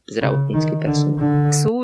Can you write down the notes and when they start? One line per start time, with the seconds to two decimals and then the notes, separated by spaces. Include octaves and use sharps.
0.21 C#3
0.54 D#3
0.86 D3
1.18 D3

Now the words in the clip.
zdravotnícky personál. Sú